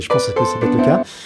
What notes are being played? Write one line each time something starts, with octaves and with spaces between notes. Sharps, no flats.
B4 D5
A4 C5
B3 D4
C4 E4